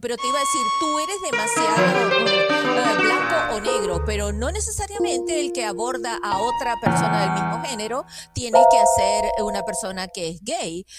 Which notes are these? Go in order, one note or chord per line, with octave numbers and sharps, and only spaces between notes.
C#6
A#4
D#4
F3
G4
C5
D5
D4
B3
D4
F#4
A#2
G#4 A4 B4 C5 A#5 D#6
D2
F4 A#4
A#5
E2
B4 C5 E5 F5 A5 A#5